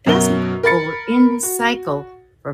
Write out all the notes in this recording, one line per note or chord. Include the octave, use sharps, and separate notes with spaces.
F#2 B2 F#3 F#4 A#4 G7
A#4 B5 A6 C#7
F#4